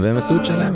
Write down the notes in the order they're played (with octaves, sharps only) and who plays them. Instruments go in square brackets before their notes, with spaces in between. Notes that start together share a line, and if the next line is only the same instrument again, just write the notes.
[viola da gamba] A2 [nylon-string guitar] D4
[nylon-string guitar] D4
C4